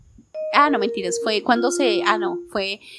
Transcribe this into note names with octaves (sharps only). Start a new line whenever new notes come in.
D#5
A#4
F4